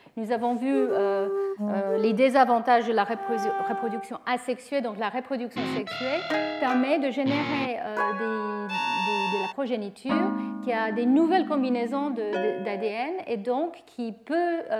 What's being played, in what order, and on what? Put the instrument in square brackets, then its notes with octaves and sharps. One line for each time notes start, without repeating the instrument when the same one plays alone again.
[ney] G#4
G4
G#3
A4
[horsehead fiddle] G4
[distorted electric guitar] C4 F#4
E5 F5
[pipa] D#4 G#4
B3 G4 G5
[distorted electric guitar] A#2 C#4
[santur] B4 C#5 G#5
[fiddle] A5 A#5
[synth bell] G#3 A#3 C4 D#4
F#4 C#5 F5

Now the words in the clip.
Nous avons vu euh, les désavantages de la reproduction asexuée, donc la reproduction sexuée, permet de générer de la progéniture qui a des nouvelles combinaisons d'ADN et donc qui peut